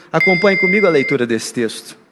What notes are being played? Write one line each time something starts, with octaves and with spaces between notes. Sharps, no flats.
C7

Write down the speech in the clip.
Acompanhe comigo a leitura desse texto.